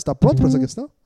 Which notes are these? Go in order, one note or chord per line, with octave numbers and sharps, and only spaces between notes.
D3
C3
C4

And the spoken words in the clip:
Está pronto para essa questão?